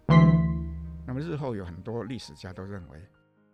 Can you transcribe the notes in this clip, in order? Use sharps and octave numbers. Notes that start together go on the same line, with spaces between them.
D2 E3 C6 B6